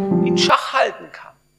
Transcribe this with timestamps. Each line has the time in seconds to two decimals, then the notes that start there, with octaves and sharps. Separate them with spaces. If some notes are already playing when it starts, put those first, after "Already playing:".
Already playing: G3
0.11 F3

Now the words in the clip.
in Schach halten kann.